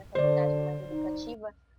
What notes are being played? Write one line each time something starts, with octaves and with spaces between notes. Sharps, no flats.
D3 C5 D5
D#4